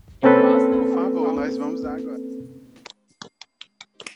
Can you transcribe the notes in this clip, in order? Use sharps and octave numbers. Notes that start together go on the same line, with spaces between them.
A#3 C4 C#4 A4 B4